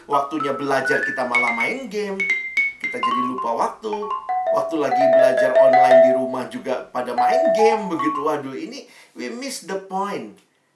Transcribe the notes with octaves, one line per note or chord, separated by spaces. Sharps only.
D#6
E6
F#6
G#6
A6
C#7
C7
C#7
C#7
C7
C#7
C7
C6
C#6
C6
A5
C#6
C6
F#5
E5
F#5
E5
E5
D#5
D#5
E5
F#5
E5
F#5
E5
E5
G#5
A5
C#6
C6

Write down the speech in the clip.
Waktunya belajar kita malah main game. Kita jadi lupa waktu. Waktu lagi belajar online di rumah juga pada main game begitu. Waduh, ini we miss the point.